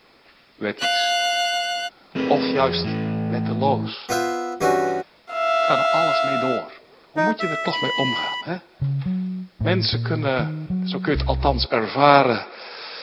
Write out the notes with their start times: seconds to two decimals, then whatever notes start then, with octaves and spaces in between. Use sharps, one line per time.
0.80 F5 F#6
2.15 A3 C4 G#4 A#4 B4
2.55 F2 G#4
2.84 A2 E3
4.09 B3 F4 C5 E5
4.61 G2 E3 C#4 F#4
5.32 E5 F5
7.17 D#4
7.40 E5
7.72 B5
8.81 C#3
9.06 F#3
9.61 A2
9.92 A#2
10.39 D#3
10.70 F#3
11.15 C2